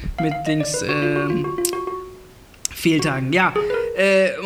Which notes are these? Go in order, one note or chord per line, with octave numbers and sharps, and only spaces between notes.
F5
F5
D#5
D5
B4
F#4
F4
F#4
F4
F#4
F4
F#4
F#4
F#4
G#4
B4
A#4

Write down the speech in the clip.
mit Dings, ähm, Fehltagen. Ja, äh,